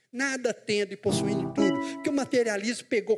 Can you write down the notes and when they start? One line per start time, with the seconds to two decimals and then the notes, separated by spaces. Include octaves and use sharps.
1.09 G#1 C3 E3
1.58 C#4 E4 B5 E6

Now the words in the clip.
Nada tendo e possuindo tudo. Que o materialismo pegou